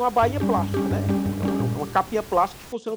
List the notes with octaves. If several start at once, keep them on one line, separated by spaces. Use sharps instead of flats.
G2
G3 C#4 G4
G2
G3 C#4 G4
G2
G3 C#4 G4
G2
G3 C#4 G4
A#2